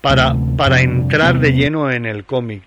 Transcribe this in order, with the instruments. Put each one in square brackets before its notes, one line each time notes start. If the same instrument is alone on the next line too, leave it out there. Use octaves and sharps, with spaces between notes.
[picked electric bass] D2 C3 E3 A3
F2 C3 G3 D4
E2 C3 G3 B3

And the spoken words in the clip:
Para, para entrar de lleno en el cómic.